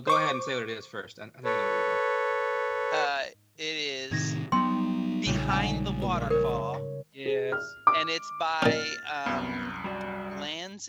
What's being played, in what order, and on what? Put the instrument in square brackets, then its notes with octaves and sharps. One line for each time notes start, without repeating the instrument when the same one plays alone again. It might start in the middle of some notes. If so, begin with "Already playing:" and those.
[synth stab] C5 C#6 D6
[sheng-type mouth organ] A4 B4 C#5
[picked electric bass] A2 C3 D#3 [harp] G#6 A#6
[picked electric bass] F#3 B3 [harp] G3 D#4 [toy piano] G5 C6 E6
[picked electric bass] A#1 [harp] C#3 G3 G#3
[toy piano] G#5
[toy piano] A#4 [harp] C#5
[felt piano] G#4
F6
D6
[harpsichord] A#2 C#4 [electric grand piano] F6 A6
[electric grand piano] C2 F#2 F#3 [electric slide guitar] B3
[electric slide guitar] G3 F#4 D5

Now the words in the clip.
go ahead and say what it is first. I, I think I know where you're going. Uh, it is behind, the, waterfall, Yes. and it's by um, Lanz